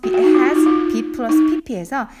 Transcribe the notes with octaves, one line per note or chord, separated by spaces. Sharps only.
F#4
F#4
D#4
F4
F4
D#4
F4
D#4